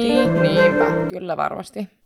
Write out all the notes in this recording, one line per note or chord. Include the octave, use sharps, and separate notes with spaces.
D4
C5
E3
C5
G3
A4 C5
D4
A#4
E3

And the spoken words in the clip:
niin, niinpä. Kyllä varmasti.